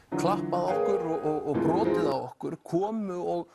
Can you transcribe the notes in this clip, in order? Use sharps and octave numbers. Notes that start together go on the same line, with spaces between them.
D3 E3 F#3 F4
A#3 G#4 B4 C#5 F5 G5
F2 A2 E3 G#3 A3 F4
G#3 C4 D#4 F4